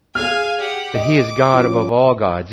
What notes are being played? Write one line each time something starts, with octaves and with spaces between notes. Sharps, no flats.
G#4 F5 G#5 F6
G4 F#5
D#5 D6
F3 C#4